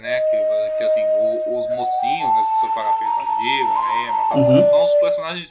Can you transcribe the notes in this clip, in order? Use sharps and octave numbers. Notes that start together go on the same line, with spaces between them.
D#5
D#5
F#5
G5
A5
A#5
A5
A#5
A5
C6
A#5
A5
D5